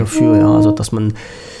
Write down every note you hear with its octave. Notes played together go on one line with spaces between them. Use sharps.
D#4